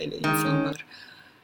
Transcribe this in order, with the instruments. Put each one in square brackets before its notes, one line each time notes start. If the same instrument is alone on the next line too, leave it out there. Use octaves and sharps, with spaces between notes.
[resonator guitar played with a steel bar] D#3 [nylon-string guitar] G#3
[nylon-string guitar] C#4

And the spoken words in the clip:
elə insanlar